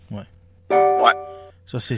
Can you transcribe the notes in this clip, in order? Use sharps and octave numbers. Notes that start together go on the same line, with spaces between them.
G4 D5 F#5